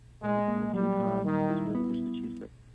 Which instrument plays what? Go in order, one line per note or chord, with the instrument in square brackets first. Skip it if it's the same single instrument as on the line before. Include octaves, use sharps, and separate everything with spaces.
[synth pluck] A#2 [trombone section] G#3
[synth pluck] A#3
[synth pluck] F#3 [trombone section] G3
[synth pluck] A#2
[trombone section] D#3 [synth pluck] G3
[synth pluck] E4
B3